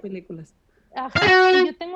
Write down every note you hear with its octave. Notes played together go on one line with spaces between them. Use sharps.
F5
G#4
F#4